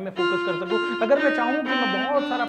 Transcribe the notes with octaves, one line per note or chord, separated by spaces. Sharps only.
F4
F4
D#4
C4
D4